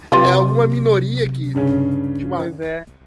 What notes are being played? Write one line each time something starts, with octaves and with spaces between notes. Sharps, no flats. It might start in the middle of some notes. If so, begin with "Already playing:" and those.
C3 F#3 F4 G4 B4
G2 C#3 C#4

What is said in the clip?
É alguma minoria que tinha uma Pois é.